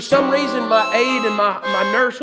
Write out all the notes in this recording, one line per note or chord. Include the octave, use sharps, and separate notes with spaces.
F#3 D4 D#4 G4 B4 C5
C5 E6
G#4
C5 G#5 C#6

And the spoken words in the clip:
some reason, my aide and my, my nurse